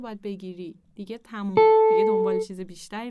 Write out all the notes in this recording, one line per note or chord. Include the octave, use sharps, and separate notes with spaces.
A4